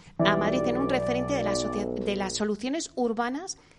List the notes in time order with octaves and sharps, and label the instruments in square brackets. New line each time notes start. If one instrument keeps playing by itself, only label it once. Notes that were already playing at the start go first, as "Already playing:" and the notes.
[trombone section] B1 [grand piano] E3 G3 [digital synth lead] D5